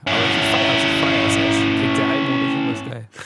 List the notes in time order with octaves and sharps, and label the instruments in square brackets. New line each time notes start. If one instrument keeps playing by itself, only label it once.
[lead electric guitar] C#4 E4